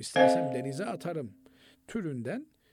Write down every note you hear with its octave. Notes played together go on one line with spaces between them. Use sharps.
C4 A4 C5 D#5 F5 G#5